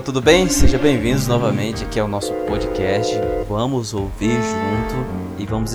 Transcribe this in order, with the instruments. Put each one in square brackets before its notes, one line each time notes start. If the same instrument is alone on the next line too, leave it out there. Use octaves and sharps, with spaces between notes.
[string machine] C#4 D4 F4 C5 C#5
A#2 C#3 G#3 G4
[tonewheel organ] D#4 F#4 A4 B4 C5 F5
[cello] A3 A4
F#2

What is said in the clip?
tudo bem? Sejam bem-vindos novamente aqui ao nosso podcast. Vamos ouvir junto e vamos